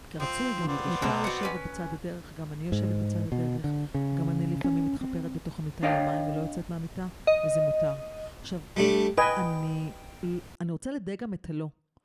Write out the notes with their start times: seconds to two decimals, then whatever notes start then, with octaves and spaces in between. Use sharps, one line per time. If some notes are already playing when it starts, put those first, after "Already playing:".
0.20 F3 C4
0.67 B3 C4 D5
1.02 B2 C5 A#5
1.24 F#4 F#5
1.43 C#4 B4
2.72 G#2
3.32 B2
3.64 D3
3.94 C#3
4.64 C#4
5.01 C4
5.83 D4 C#5 D#5 F5 G5
7.27 D#5
8.77 G3 A3 D4
9.18 B4 D#5 G5 G#5